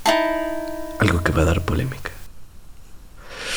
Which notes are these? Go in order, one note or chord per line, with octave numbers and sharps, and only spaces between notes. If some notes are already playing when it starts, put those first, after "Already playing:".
D#4 E4 A5